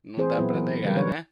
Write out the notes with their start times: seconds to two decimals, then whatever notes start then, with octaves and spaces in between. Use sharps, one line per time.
0.17 E3 C4 G#4 C5
0.36 A#2 F#3 B3 E4 B4
0.54 E3 F#3 A#4
0.83 C#3 E3 F#3 G3 A#4 B4
0.95 D3 E3 F#3 D4 B4 C#5